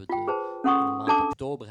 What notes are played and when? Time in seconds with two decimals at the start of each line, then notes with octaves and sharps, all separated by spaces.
0.09 F4 G5
0.28 G#4 B4 C5 A5
0.64 C#4 A4 F#5 C6 C#6 D#6
1.07 D4 A4 A5 D6